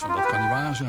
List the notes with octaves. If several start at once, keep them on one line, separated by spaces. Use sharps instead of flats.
D#4
F4
G4
B4
G5